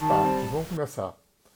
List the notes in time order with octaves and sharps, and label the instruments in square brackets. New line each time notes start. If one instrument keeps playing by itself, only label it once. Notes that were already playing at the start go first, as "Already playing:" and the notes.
Already playing: [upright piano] D#3 [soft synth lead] A5
[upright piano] G3
C4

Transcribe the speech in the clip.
partes. Vamos começar.